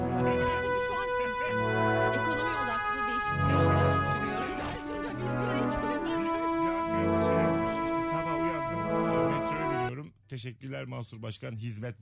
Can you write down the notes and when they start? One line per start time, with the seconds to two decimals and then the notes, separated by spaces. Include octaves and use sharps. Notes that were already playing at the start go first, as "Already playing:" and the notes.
Already playing: E2 B2 F#3
0.11 B4
1.46 A2 F#3 A3
2.35 G#4
3.25 F#2 C#3 E3 G#3
4.15 F#4
4.45 D4
4.74 D4
5.04 B2 G#3 C#4
5.50 D4
5.95 E4
6.84 F#2 E3 A3
8.63 A2 E3 G#3
9.53 F#4